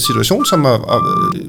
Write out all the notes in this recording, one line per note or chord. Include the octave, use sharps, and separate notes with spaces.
D6
D6
E6
D6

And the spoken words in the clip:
situation som at, at øh,